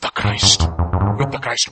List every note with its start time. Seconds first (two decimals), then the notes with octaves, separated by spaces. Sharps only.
0.24 G#2
0.43 G2
0.60 E2
0.79 F2
0.93 F#2
1.01 G2
1.06 G#2
1.20 C#3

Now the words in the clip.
the Christ. With the Christ.